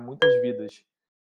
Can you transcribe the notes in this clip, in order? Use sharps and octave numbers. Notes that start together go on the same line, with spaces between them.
B4